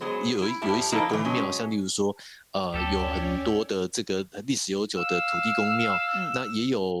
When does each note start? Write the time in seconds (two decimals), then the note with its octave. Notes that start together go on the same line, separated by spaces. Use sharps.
0.01 F#3 G#3 B3 G#4 C5
0.42 E4
0.62 F2 F3 G3 E4 A5
0.92 F3 F#3 A#3 D#4 E4 A4
1.09 E3 F#3 G3
1.25 B2 F#3 G#3 C#4
2.74 D2 C#4 G4 A4 C#5 D5
4.97 F5 E6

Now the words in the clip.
有有一些宫庙，像例如说，呃，有很多的这个历史悠久的土地公庙。嗯，那也有